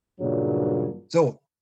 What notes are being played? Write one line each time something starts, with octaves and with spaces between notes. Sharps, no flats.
G2 A#2 C#3 E3 F#3 D4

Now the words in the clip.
So,